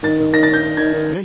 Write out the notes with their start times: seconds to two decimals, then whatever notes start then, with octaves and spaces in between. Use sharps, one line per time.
0.03 D#3 A6
0.18 D#3
0.33 D#3 A#6
0.43 A6
0.49 D#3
0.54 G6
0.63 D#3
0.77 D#3 G#6
0.93 D#3